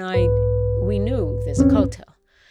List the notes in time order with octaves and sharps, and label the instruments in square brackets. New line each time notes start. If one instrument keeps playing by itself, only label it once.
[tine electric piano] B1 G#2 B4
[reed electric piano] E2 C4 C#4